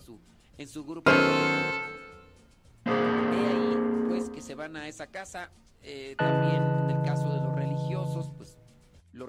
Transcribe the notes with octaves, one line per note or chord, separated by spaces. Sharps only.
D#3 F#3 B3 C#4 A4 C5 F6
A#3 C4 D4 G#4 C5
C#3 E3 B4 D#5 A5 F#6